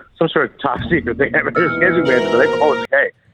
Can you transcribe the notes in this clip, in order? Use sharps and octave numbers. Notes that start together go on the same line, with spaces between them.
E1 A#2
G#2 B2 E3 E6 F6 C#7
A#4 C5 F#7
A#2